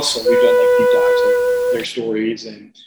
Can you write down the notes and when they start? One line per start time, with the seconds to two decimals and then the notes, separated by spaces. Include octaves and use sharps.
0.26 B4